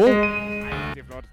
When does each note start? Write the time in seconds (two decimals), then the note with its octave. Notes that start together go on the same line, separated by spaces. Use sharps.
0.07 G#3
0.23 D#7
0.71 D2